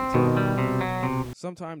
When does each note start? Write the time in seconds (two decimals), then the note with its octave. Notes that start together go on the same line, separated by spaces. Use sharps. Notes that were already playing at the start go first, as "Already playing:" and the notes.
Already playing: C4
0.14 B2 D#3
0.37 G3
0.58 C3
0.81 F#3
1.03 C3